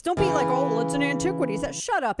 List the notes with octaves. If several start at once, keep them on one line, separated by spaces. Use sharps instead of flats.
C#3 E3